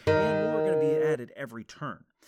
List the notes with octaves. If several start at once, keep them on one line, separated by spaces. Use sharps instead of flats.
D#3